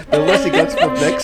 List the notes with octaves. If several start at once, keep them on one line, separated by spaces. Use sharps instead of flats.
C#4 D5
C4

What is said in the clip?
Da war sie ganz perplex.